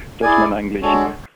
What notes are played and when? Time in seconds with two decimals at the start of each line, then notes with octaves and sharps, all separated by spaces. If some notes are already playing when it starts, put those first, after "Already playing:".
0.22 E4 G#4 D5 G#5
0.82 G#3 D4 F#4 A4 C#5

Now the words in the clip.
dass man eigentlich